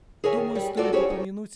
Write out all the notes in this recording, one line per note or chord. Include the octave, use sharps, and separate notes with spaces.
G#4 A#4 C#5 E5 G#5
D#3
G3
F4 F#4 A4 A#4 D5
C#4 E4 G4 G#4 C5 C#5
D#4